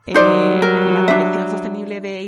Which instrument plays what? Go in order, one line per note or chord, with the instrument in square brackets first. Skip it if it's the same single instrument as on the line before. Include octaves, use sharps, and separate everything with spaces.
[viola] F#3 G3 [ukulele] D#4 C5 D5
[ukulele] A#4
D4 E5